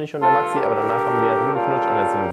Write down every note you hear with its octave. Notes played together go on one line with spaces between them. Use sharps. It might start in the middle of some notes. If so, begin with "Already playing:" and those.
G2 D3 A3 F4 A4
G4 A#4
C#3 G3 A#3 F4 A4